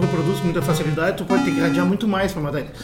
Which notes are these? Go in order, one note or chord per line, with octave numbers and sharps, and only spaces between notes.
C#3
C#3
D#3
B3
C#4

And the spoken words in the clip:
reproduz com muita facilidade, tu pode ter que radiar muito mais para matar ele.